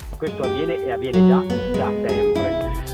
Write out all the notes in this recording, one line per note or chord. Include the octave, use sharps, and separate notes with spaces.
G#3
G4
F#3
B3
G#3
G#4
E4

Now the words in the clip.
questo avviene e avviene già da sempre.